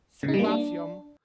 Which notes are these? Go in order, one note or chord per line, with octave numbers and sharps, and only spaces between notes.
C#3
D#4
G3
A#3
D4